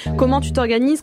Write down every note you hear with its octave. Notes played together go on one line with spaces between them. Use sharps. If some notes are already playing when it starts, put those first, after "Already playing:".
D#2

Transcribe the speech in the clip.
Comment tu t'organises?